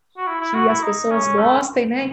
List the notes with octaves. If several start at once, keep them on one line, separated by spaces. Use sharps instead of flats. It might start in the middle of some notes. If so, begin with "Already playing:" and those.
F#4
E4
E4
F#4
E4
D#4
C#4
A3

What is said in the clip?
que as pessoas gostem, né?